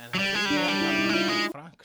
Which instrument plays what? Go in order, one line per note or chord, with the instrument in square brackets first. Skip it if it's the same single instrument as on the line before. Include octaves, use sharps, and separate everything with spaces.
[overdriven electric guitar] F#3
G3
G#3
[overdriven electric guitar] G3 [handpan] D4
[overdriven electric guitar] F#3
G3
[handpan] E4
D4
D#4
E4
[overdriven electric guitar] G#3
[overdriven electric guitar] G3 [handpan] F4
[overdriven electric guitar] G#3